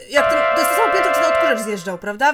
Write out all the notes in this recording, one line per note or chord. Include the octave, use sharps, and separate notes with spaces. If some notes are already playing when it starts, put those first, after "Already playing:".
C5 D5 E5 F5